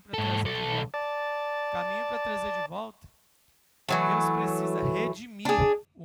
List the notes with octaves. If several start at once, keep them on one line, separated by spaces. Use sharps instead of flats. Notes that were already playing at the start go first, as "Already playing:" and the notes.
G#2 A4
B1 A4
D5 A5
E3 F#3 A3
D4 G#4